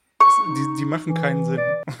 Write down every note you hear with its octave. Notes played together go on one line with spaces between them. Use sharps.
C#6
D#4
E3
D5